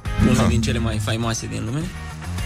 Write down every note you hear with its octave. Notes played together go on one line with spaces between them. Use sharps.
D1 G#2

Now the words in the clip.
unele Ah. din cele mai faimoase din lume.